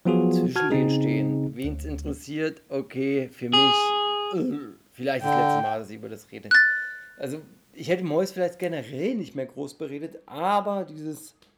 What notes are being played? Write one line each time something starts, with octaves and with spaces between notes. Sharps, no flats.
F3 F#3 B3 F4 F#4 G#4
F#4 A5 F6 G#6
C#3 C4 D#4 G#4
D2
G#4
D3 G5
F#6 A6